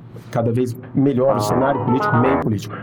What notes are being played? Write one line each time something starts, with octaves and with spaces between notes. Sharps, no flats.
G#2
E2
A#5
B4
A4
G#3
D#3
E2